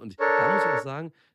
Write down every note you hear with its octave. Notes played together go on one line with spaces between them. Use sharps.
D4 A4 A#4 C#5